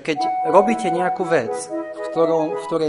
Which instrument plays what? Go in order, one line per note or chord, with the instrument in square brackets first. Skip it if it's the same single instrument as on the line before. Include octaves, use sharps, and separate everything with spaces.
[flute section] E4 F#5
B4
E4
B4
E4
G#4 B4
E4 D#5
G#4 B4 D#5
F#5
D#4 E5
A#5
G#5
G#4 B4
B5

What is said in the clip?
keď robíte nejakú vec, v, ktorom, v ktorej